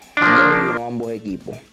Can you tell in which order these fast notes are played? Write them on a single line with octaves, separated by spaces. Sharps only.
D4 F3 A#3